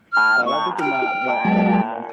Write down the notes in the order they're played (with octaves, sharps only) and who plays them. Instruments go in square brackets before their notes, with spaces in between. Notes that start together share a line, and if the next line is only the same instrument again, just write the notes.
[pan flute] F6
C#6
[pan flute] G5 [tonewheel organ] F6
[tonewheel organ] F#3 G#3 A5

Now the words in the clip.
Kepala tuh cuma parah.